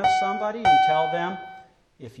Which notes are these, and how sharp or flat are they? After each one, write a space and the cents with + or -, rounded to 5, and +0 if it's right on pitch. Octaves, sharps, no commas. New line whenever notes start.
F#5 +20
F#5 +45